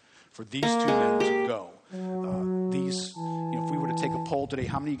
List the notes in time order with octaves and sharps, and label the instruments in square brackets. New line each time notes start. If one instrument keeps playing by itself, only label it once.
[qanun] A#3
G#3
G4
[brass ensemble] F#3
E3 G#5 A5